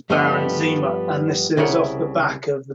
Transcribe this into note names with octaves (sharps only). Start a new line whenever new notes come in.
G2 F3 G3 A3 B3 D#5
C2 C#3 E4 A#4 F#5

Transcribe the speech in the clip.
Baron Zemo. And this is off the back of the